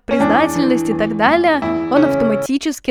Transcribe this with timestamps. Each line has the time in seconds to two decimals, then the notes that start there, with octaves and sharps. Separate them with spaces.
0.11 C#4
0.20 E2 D4
0.55 E3
0.91 E2
1.26 E2
1.62 E2 E4
1.97 C#3 C#4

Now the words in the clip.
признательность и так далее, он автоматически